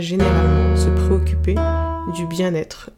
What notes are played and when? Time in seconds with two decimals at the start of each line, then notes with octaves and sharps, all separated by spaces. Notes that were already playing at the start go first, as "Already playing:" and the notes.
0.20 D#2 F#3 A#3
1.56 E4